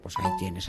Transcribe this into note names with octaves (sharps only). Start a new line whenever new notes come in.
B5
F#3 A5